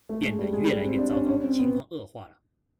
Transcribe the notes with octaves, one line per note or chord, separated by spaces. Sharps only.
A3
G#3
G3
G#3
G3
C4
D4
D4
C#4
C#4
C4
B3